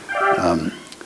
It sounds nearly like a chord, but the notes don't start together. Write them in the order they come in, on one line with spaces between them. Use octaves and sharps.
G5 F5 D5 E5 G4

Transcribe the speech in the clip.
Um,